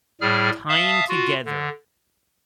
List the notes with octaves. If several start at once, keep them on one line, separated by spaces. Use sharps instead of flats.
A2 G3 G#4 F6
E5 F5 A5 D#6
F4 F#4
D3